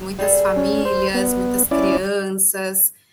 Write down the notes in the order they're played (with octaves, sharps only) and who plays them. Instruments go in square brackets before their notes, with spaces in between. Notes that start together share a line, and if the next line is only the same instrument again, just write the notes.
[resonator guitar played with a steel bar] G3 G#4 A4
[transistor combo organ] C#4
C5
B3
C#4 E4 D5